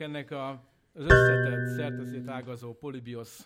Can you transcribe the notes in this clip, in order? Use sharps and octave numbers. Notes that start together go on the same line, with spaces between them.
B2 G4 B4 D#5 F#6 G6 A6